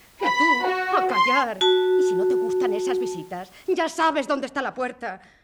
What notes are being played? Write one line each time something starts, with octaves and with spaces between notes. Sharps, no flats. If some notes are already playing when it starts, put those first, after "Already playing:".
B5
F#4
C6
F#4 A5